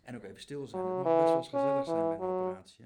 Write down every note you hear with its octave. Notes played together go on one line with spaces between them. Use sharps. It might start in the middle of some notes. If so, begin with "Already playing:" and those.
F#3
E3
C#4
E3
F#3